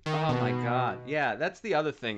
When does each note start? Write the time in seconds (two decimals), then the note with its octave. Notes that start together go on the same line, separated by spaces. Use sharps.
0.06 D#3
0.29 B2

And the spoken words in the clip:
Oh my god. Yeah, that's the other thing.